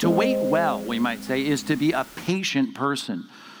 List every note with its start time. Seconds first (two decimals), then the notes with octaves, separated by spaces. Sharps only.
0.02 G#3 A#3 C4